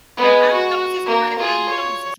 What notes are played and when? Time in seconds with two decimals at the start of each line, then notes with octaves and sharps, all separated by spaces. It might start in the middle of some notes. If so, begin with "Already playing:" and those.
0.17 G#3 B3
0.52 F#4
1.06 A#3
1.39 F4 G#4
1.69 C#5